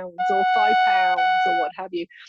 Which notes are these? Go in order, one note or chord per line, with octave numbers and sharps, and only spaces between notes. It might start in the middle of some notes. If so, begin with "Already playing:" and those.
F#5
F#5